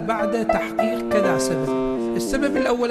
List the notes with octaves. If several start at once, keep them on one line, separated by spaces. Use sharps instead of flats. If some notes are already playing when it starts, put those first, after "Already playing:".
Already playing: A2
D5
E5
A#2 E5
D5
C3 C5
C3
A#2
G2
A2
G2
C5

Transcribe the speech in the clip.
بعد تحقيق كذا سبب. السبب الأول